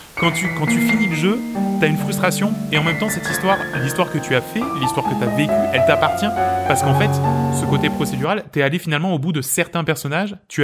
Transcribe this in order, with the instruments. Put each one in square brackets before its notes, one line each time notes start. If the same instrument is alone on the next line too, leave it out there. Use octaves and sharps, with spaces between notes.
[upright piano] C#7
[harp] E3 [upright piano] C7
[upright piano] B6
[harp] A#3 [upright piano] C7
[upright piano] C7
[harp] D#4
G3
D3
A3
[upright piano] C7
[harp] D4 [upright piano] B6
[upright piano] A6
G#6
[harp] F3 [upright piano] A6
[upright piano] G#6
[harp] D#3 [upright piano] G6
[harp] C4
[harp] E4 [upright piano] D6
[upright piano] A5
[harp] G#3 [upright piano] G#5
[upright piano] D#5
[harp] F#2 [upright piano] E5
[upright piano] E5
[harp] F3
[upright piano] F5
[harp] F#2 [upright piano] F#5
[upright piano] G5
[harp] C#3
[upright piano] G#5
[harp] D#2 [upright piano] A5
[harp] G3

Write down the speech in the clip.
quand tu, quand tu finis le jeu, t'as une frustration et en même temps cette histoire, l'histoire que tu as fait, l'histoire que t'as vécue, elle t'appartient parce qu'en fait, ce côté procédural, t'es allé finalement au bout de certains personnages, tu